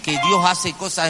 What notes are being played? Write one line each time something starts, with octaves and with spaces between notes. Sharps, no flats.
G#5
F5
C6